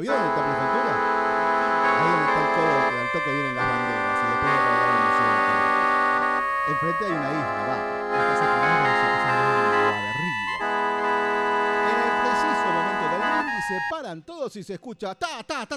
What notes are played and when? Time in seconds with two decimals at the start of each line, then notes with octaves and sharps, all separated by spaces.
0.08 A3 C4 E4 G#4 A4 B4
1.83 B4 C#5
2.27 C5 D5
3.58 B3 D4 G4
4.46 C#5 D#5
6.21 C#5 D#5
7.09 G#3 C4 F4 G#4 D5 E5
8.13 G#5
8.19 F5 G5
8.40 F5 G5
8.62 F#5 G#5
8.84 A#5 C6
9.28 G5 A5
9.72 A5 B5
10.47 C6
10.59 G#3 B3 E4 G#4 A5 B5
10.98 C6
11.03 A5 B5
13.22 B5
13.31 A#5
13.39 A5
13.47 G#5 A#5